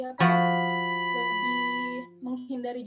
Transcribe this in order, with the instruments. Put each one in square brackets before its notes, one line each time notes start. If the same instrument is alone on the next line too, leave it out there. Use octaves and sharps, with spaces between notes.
[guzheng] F3 F#4 [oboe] B5